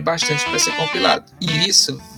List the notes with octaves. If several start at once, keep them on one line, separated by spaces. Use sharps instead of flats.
B3
E4
F4
E4
D4
C4
A3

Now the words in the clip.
bastante para ser compilado. E isso